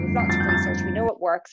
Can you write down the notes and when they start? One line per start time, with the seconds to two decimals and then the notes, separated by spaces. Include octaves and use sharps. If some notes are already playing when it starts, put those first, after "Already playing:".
Already playing: G1 F2 F3 A3 C7 D7
0.20 C7
0.30 A6
0.40 G6
0.49 A6